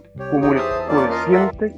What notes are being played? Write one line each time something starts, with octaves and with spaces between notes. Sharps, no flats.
G4 C#5
D#4 G4 C#5
G#4 C5 E5 A5 D#6
A#3 C#4 F4 D5 A5
F4 A#4 D#5 F5
F4 A4 A#4 E5 F#5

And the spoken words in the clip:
como el cociente